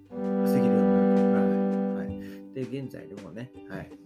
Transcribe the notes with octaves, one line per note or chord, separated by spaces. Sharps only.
G3 B3